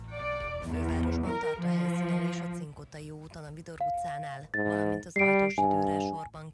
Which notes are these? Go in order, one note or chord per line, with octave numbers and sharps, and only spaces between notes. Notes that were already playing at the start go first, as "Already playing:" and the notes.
D5
E2
A#4
F3
F5
G#2 A6
G3 C7 D7
G2 G#5